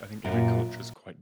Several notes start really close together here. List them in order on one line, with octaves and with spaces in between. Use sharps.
F#2 C#3 A#2